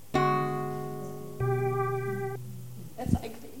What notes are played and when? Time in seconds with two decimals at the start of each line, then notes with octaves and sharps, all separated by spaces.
0.14 D3 G#3 B3 F#4
1.40 B2 G4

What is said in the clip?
That's ugly.